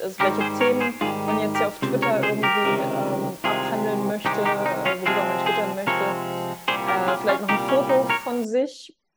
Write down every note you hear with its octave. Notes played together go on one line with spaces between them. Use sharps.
G#2 D#3 G3 G4 A#4
G#4 C5
A#4 C#5
G#4 C5
G#2 D#3 G3 F4 G#4
D#4 G4
G4 A#4
C#2 C3 C5
A#4 C#5
G#4 C5
G4 A#4
C#2 C3 D#3
C2 C3 D#3 G#3 F4 G#4
C2 C3 D#3 G#3 D#4 G4
D#4 G4
D#4
C#4 F4
C3 F3 G#3 C4 F4 G#4
G#4 C5
C3 F3 G#3 C4 A#4 C#5
C2 A#2 G3 G#4 C5
G4 A#4
F4 G#4
C#4 F4
C2 A#2 G3 D#4 G4
C#4
D#4
A#4 C#5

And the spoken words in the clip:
ist, welche Themen man jetzt hier auf Twitter irgendwie ähm, abhandeln möchte, äh, worüber man twittern möchte. Äh, vielleicht noch ein Foto von sich